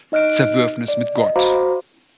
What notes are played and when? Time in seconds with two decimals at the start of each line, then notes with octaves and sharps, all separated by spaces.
0.12 D#4 D#5 F6 F#6 D7
0.88 D5
1.18 D#5
1.36 F#4 C5 F5 A#5 B5 D6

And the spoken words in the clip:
Zerwürfnis mit Gott.